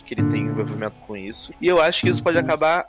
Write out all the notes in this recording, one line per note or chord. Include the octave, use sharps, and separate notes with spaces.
A#2 D3
A#2 D3
C3 D#3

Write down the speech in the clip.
que ele tem envolvimento com isso. E eu acho que isso pode acabar